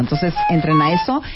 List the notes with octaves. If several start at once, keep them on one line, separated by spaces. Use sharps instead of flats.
F5
G#5
F5
C#6
A5